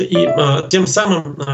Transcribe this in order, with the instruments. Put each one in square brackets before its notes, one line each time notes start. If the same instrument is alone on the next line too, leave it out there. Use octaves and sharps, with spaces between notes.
[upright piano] D5
E5